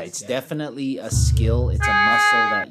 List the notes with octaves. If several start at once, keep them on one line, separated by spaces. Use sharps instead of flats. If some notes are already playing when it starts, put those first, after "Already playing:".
D2 G#2 B2
G#4 G6 C#7